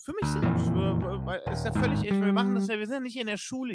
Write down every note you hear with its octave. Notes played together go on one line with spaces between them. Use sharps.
D2
F#1 F2 A#2 E3
C2
D#1
A1 D#2 G#2
G3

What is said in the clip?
Für mich selbst. Weil ist ja völlig, wir machen das ja, wir sind ja nicht in der Schule